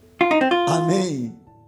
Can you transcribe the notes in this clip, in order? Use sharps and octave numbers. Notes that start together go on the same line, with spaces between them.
F4
D#4
C4
F4